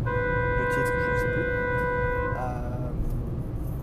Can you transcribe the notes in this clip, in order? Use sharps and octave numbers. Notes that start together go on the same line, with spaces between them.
B4 C5